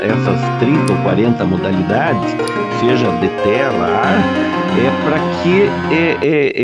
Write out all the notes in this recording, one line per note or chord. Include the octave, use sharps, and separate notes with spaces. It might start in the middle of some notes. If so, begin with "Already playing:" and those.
Already playing: F#4
C3
A#3
F4
F#3
C3
A#3
D#3
A#3
D#3
F#3
D#3
A#3
A#2
D#4
A#4
G#3
A#2
D#4
A#3
G#4
C5
F4
A#3
G#4
F#2
C4
D#4
F3
F#2
C4
F2
F3
F2
C#3
F2
F3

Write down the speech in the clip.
essas 30 ou 40 modalidades, seja de terra, ar, é para que é, é,